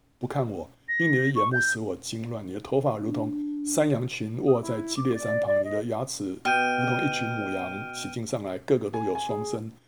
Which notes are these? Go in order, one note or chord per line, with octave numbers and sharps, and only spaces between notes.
A#6
C#6
G6
D4
D#6
E4
D6
D5
D5
D#5
B2 G5 F6 G6 D7 D#7
G#5
G#5
G#4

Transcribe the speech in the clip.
不看我，因你的眼目使我惊乱。你的头发如同山羊群卧在基列山旁，你的牙齿如同一群母羊洗净上来，个个都有双生，